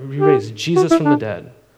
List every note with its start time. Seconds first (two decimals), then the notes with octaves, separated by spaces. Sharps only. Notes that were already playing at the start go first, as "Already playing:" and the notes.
0.18 G4
0.76 F#4
0.91 E4
1.05 D4